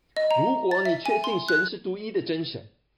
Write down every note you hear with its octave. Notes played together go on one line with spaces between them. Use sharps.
D#5
A#5
A6
E5
G#5
C6
F#6